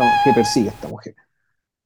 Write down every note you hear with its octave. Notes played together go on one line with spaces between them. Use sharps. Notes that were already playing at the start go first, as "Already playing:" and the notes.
Already playing: G#5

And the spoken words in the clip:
que persigue a esta mujer.